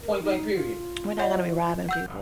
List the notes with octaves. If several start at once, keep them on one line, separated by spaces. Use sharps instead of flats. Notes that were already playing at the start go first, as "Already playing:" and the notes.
A#4
D#4
F4
C#5 D#5 F#5
F#5 E6 G6